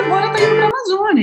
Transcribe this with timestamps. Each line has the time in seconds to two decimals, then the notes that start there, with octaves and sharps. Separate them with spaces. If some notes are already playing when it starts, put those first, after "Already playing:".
Already playing: D3 G3 D4
0.37 D3 G3 D4 F4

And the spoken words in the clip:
agora está indo para a Amazônia.